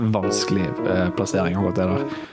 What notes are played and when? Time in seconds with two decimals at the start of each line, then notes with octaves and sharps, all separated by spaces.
0.22 G#2 F#4 A#4
0.41 F#4 A#4
0.59 D#4 F#4
0.78 A#2 E4
0.96 D#4
1.14 E4
1.32 C#3 D#4
1.61 E4
1.88 C#3 E4
1.99 D#4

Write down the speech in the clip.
vanskelig eh, plassering, akkurat det der.